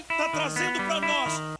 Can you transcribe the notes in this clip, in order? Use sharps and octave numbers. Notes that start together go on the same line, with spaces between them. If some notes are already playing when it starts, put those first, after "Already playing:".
E4
D#3
B3
G3
E4
D#3